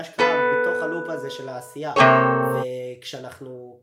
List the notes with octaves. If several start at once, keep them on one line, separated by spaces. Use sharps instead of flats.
B3 A4 B4
C3 A#3 C4 A4 C#5